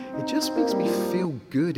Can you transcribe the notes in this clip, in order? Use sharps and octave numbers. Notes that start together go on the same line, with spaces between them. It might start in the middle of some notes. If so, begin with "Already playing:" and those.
Already playing: C4
D#4
C4
A#3
G3
F3